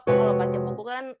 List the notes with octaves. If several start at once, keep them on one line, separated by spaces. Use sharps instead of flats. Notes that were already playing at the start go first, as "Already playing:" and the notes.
F2 C3 G#3 F#4 B4 C#5